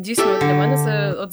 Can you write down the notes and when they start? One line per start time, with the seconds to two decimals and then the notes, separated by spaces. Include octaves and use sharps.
0.18 G4 A4 E5
0.41 D3